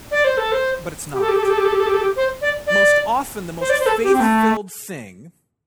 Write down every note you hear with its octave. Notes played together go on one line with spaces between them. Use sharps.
D5
C5
A4
C5
G4
A4
G4
A4
G4
A4
G4
A4
G4
A4
G4
A4
G4
C5
D5
D5
C5
D5
C5
A4
G4
C4
A3